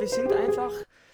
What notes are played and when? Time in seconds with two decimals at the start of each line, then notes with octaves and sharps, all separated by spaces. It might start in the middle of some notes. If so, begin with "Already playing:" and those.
Already playing: B4 C5
0.12 C5
0.26 G4
0.30 G#4
0.48 G#4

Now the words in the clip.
Wir sind einfach,